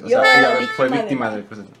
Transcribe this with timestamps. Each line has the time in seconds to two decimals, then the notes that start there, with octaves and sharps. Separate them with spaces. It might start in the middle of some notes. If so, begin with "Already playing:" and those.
0.24 A4